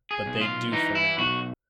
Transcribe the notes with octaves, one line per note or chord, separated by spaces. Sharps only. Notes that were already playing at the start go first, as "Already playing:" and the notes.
G#4
B1
F4
E3 D#4
E4
B1 F#4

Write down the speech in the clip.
but they'd do for now.